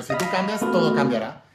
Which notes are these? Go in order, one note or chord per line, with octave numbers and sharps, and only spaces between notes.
D#5 F5 B5
A3 B3 F4 F#4 A#4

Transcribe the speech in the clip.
si tú cambias, todo cambiará.